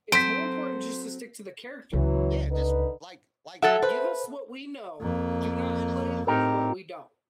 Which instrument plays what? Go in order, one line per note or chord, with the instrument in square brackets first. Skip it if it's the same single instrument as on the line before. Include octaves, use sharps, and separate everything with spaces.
[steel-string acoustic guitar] F#3 C4 A4 [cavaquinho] C5 [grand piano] B6 D7
[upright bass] C#2 [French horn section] E3 F#3
[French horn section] D3 D#4 B4
[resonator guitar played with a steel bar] F#3 A4 E5 [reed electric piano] F#5 A6
[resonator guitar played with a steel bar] B4 [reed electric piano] C5
[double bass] F2 A#3
[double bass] A2 C4 [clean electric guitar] D#4 G4 A#4